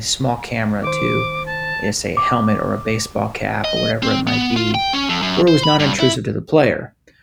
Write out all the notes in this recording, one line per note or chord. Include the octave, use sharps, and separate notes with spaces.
D#3 C5 D6
A5
D6
D#5
C4
B3
F4
G5
C#4
F2
F#2
C5
B5
G2
E4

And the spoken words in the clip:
small camera to, eh, say, a helmet or a baseball cap or whatever it might be, where it was not intrusive to the player,